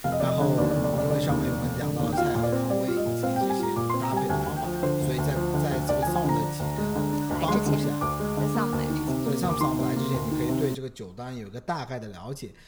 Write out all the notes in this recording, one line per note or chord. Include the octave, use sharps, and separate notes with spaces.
F1 F5
D#5
F1 D5
D#5
D3
D#2 D5
D5
F1
D5
F1
D5
D3 D5
D#2
F1
F1
D3
D#2
G5
F4 F5
A#2
D5
C4
G3 D5
F4
D#5
A#2
C4 F5
G3 G5
G#5
F4 A#5
A#2 D6
C4 C6
A#5
G3 G#5
D2 G#5
D2
G5
F3
D3 C5
D2
D2
F3
D3
D2
D2 D5
G#5
F3
G#5
D3 A#5
D4
D2
G#3
D3
D4
D2
G#3 C6
D3
D4
D2 D6
G#3
D3
A#3
D2
D#3
C3
A#3
D2
D6
D#3 C6
C3
A#3
D2
D#3
C3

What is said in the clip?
然后，因为上面我们讲到了菜肴的口味以及这些搭配的方法，所以在在这个 som 的几呃来帮助下，在 som 来之前，对 som som 来之前，你可以对这个酒单有一个大概的了解。